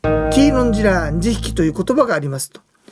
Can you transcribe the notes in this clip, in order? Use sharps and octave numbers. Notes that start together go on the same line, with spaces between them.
A1 D#3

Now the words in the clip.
ティーノンジランジ引きという言葉がありますと。